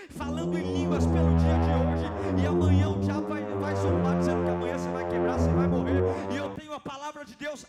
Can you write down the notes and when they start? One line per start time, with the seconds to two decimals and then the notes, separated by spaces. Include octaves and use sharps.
0.21 E2
0.40 F2
0.58 F#2
0.77 F2
0.95 E2
2.03 G#2
2.16 G2
2.28 F#2
2.42 F2
2.60 F#2
2.78 G2
2.96 G2
3.15 G#2
3.51 G2
3.88 F2
5.34 E2
5.52 F2
5.70 F2
5.89 F#2
6.08 G2